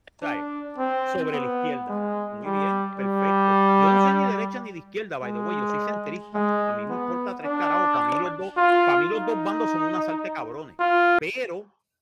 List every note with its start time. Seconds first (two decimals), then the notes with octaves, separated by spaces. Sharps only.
0.23 D4
0.78 C4
1.33 B3
1.89 G#3
2.45 G3
3.00 G3
5.23 G#3
6.34 G#3
6.90 B3
7.45 D4
8.57 F4
9.13 D#4
10.80 F4